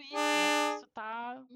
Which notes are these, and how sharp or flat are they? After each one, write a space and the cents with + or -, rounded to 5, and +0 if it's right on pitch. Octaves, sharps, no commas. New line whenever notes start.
D4 +20 G#4 +0